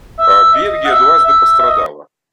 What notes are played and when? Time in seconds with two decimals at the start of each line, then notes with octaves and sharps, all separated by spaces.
0.19 E5
0.53 D#5
0.85 F#5
0.90 E5
1.24 E5
1.60 E5
1.67 D#5